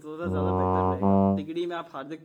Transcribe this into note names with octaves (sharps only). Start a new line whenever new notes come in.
F#2
G2